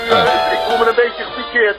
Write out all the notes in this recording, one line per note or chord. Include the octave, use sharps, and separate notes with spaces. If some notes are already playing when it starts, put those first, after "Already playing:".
F#4 A4 D5 F#5 B5
E5 A5
F#5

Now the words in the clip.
U, Oh. ik- ik voel me een beetje gepikeerd.